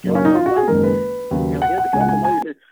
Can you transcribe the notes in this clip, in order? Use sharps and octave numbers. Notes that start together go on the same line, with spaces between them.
F#2 C#3 F#3 A#3
C#4
D#4
F4
F#4
G#4
F#1 F#2 D#3 G#3 A#4
B4
D#2 C#3 F#3
F#5
F#5
C#2 C#3 G#3 G#5
F#5
G#5
G#5